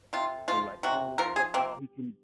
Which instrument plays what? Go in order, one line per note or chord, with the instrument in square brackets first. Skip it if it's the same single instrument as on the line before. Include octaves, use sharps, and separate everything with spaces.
[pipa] C3 F4
F3 F4
C3 F#4
F3 A#4
G#4
A#3 C4